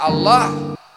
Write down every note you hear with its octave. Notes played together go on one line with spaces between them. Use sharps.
G2 D3 G3 A#3 A#5
D6